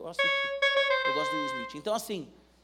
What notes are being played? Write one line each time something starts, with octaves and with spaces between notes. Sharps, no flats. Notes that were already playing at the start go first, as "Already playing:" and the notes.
C#5
C#5
C#5
C5
C5